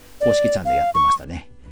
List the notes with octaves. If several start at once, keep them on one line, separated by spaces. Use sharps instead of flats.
D5
F5
C#6